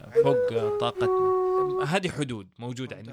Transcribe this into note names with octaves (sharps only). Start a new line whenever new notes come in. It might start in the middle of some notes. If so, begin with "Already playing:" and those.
A#4
B4
A#4
G#4
F#4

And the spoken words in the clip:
فوق أصلاً. طاقتنا هذه حدود موجودة عندي.